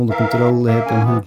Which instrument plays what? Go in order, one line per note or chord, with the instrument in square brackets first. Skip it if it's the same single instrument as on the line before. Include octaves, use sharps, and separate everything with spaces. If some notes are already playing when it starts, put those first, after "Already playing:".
[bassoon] E3 [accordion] A#4 E5 F5
[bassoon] A#3 [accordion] E5
[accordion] D3 C#4 G#5
C3 E3 B3